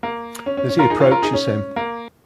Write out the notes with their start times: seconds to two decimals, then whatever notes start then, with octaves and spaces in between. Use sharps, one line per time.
0.03 A#3
0.46 C#4
0.57 C#4
0.69 C#4
0.79 F4 A#4
0.90 D#4 G#4
1.00 C#4 F4
1.11 F4 A#4
1.23 D#4 G#4
1.34 C#4
1.76 A#3